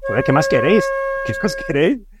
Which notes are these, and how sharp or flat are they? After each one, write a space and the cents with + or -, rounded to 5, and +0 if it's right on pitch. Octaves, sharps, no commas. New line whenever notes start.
C#5 -35